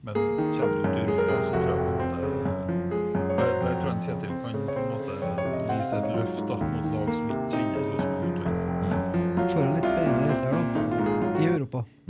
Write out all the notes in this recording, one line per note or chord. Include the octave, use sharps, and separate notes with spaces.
A#3 G#4
D#3
G#3 A#4
F#2
G#3 G#4
A#4
C3 G#4
F1 F#4
F2
C4
C#3
F#2
F3
G#3 G#4
F#2
C#5
F#3 C5
F2
F2
C#3
C4
C#3
C#5
C4 C5
C#3
F2 C#5
C#5
C3
D#5
C4 F#5
F5
G#2 D#5
C#5
F#3 F4
G#2
D#2
D#3
A#3
C3
C4 D#4
C#3
F#2
F3
F1
F2
F#2
F3
F#3 F4
C3
C2 F4
A#2
C4
A#2
G#1 D#4
F4
G#2
G#4
F#3 F4
F#4